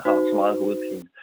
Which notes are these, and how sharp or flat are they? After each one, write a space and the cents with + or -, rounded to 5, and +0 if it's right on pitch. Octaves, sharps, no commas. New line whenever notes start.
D#4 -10 F#4 +0 C5 -40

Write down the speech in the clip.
har så meget hovedpine.